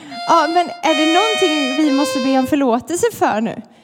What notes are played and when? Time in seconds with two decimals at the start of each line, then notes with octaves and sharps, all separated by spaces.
0.12 F5
0.86 D#5 F#5
1.86 C5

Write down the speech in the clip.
ja, men är det någonting vi måste be om förlåtelse för nu?